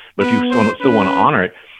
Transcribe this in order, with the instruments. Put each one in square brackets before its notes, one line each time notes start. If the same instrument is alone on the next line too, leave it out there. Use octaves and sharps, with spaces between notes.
[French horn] B3 [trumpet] B4
[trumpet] C5
[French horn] C#4 [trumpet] B4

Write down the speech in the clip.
But if you still, want to honor it,